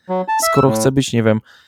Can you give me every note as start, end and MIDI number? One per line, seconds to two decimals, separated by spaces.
0.09 0.21 54
0.28 0.39 81
0.43 0.54 76
0.55 0.63 88
0.67 0.85 45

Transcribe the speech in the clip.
skoro chcę być, nie wiem,